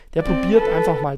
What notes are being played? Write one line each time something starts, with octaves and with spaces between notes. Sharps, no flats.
C4 D5
A4 B4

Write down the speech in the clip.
Der probiert einfach mal